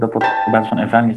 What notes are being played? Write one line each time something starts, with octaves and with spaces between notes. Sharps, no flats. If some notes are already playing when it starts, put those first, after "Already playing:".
G4 A5